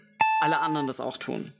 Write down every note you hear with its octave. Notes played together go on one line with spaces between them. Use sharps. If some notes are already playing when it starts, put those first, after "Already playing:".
A5